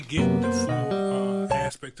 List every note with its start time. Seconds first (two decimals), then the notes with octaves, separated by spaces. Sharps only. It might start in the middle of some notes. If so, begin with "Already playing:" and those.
0.17 F#2 C3 F#3 A#3 B3
0.44 C5
0.69 B2 D#5 F#5
0.91 G3
1.50 B1 C#5 A5